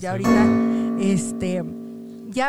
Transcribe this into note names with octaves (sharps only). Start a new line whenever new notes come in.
A1 A#2 A5 C#6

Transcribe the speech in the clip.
ya ahorita, ocupado. este, ya